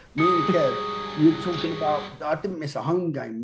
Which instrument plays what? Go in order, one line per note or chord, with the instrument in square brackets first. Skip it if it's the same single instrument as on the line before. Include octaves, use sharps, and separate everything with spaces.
[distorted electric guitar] G2 F#3 [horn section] G#3 G4 G#4 [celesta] D#6 C#7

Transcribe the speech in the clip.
Me and Kev, you're talking about. I didn't miss a home game.